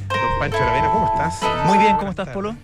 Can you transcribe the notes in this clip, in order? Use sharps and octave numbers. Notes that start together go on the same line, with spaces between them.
A#4 C5
E4 A4
D#4 E4 A4 B4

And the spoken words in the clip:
Don Pancho Aravena, ¿cómo estás? Muy, bien, ¿cómo estás, Polo?